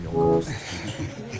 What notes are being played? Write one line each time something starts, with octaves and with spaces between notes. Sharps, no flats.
E2 C#3 E3 G#4